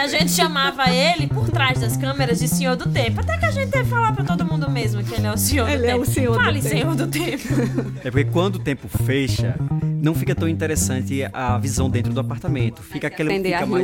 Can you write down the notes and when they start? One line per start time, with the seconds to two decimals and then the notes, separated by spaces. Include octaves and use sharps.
0.20 F3
0.86 F3
1.19 C#3
1.31 C3
1.41 A#2
1.53 A#2
1.69 C#3
1.76 C3
1.83 A#2
1.91 C3
2.19 C#3
2.30 F3
2.40 D#3
2.52 F3
2.85 D#3
2.96 A#2
3.08 G#2
3.19 F2
3.42 G#2
3.51 G2
3.74 C3
3.84 A#2
4.09 C3
4.18 C#3
4.29 F3
4.40 F3
4.51 D#3
4.67 C#3
4.84 A#2
5.18 G#2
5.35 G2
5.51 F2
6.07 A#2
6.17 G#2
6.29 A#2
6.40 G2
6.50 G#2
6.62 C#3
6.73 D#3
6.83 C#3
7.50 C3
8.17 A#2
8.94 G#2
8.99 A#2
9.29 G#2
9.38 A#2
9.49 C3
9.55 D#3
9.60 C#3
9.71 D#3
9.82 D#3
10.15 C3
10.26 C#3
10.37 G2
10.76 F2
10.81 G2
11.49 G#2
11.77 F2
11.82 G2
11.92 G#2
12.04 A#2
12.48 C3
12.60 A#2